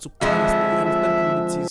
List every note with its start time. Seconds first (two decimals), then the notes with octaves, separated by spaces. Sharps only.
0.21 F2 D3 F3 G#3 E5
0.85 E5